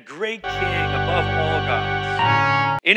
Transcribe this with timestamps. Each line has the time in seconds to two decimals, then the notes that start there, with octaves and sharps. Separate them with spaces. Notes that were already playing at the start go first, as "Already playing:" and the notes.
0.44 G1 D3 G4 C#5 F#5
2.19 A2 D3 C#4 A#5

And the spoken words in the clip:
great king above all gods. In